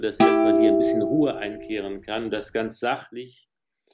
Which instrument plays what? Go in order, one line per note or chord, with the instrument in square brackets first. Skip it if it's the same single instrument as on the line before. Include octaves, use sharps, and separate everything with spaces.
[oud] E4 G4